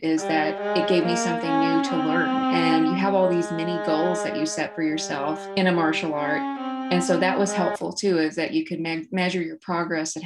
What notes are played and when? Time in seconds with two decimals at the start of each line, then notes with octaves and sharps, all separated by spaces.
0.18 G3
0.61 G#3
1.04 A#3
1.46 C#4
1.89 C4
3.18 G#3
4.89 G3
5.74 G3
6.17 C#4
6.60 C4
7.45 G#3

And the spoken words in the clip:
is that it gave me something new to learn. And you have all these mini goals that you set for yourself in a martial art and so that was helpful too is that you could me- measure your progress and